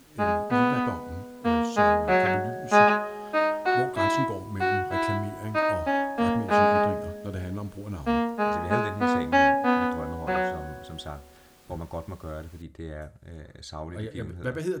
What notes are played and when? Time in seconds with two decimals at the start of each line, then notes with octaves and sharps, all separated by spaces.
0.19 G#3
0.51 B3
1.45 A#3
1.77 G#3
2.09 F#3
2.72 G#3
3.34 D#4
3.66 F#4
3.97 E4
4.60 F#4
4.91 E4
5.55 D#4
5.86 C#4
6.18 A#3
6.49 G#3
8.07 A#3
8.39 G#3
8.70 G#3
9.01 B3
9.32 C#4
9.64 B3
10.27 F#3